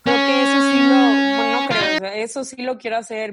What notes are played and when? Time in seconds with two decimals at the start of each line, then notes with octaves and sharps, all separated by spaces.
0.07 C#4
1.71 F4
1.81 D#4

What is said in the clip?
creo que eso sí lo, bueno, no creo, o sea, eso sí lo quiero hacer